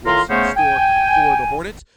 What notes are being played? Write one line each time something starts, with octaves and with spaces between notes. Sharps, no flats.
A2 D#3 F4 F5 A#5 C6
C#3 A3 B3 C#4 C5
G5 G#5